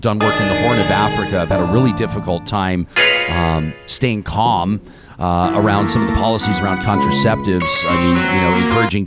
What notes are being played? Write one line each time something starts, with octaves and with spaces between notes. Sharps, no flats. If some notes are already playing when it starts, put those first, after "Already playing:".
B1 D#3 G#3 D4 G#4 D#5 D#6
A1 G2 D4
F4 G#4 B4 C#5 D#5 F5
F#2 E3 E4
A3 A#3
F#2 B3 F#5
C#2 B4 B5
C#5
C#5
C4
F#3
A#3
F4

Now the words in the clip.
done work in the Horn of Africa have had a really difficult time um, staying calm uh, around some of the policies around contraceptives. I mean, yeah. you know, encouraging